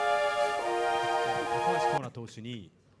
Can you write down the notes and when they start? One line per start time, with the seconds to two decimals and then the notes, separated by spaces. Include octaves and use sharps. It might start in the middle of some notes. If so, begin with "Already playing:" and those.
Already playing: G#4 D5 F5
0.63 F4 A#4 D#5 G5
1.48 F4 A#4 D#5 G#5